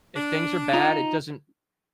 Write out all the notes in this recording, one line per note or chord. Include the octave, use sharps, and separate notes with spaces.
D4
D#4 F4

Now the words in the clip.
if things are bad it doesn't